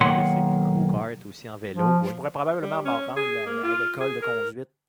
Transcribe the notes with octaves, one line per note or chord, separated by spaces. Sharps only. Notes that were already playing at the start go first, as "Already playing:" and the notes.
B1 D#3 A#3 C#5 F#5 C6
F3
G3
C#4
G#4
A#3
F4
G#4
A#4